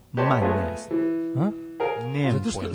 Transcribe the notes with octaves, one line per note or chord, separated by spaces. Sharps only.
G4 B4 C#5 D#5 A5 C6
G#3 A3 B3 F4 G#4
E3
G#4 A#4 F5
F4